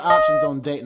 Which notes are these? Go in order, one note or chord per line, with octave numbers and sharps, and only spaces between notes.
D#5